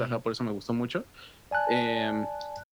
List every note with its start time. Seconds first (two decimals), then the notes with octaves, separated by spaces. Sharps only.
1.51 D5 G#5 A5 F#6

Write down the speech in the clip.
Ajá, por eso me gustó mucho. Eh,